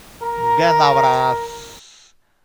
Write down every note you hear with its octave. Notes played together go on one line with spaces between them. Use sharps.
A#4 A#5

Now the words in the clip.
um grande abraço,